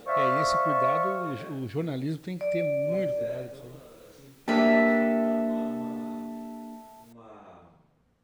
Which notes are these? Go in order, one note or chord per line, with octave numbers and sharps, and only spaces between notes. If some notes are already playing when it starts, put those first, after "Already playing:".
C5 D5 E5 F5 C#6
D5
A#3 D4 G4 A4 E5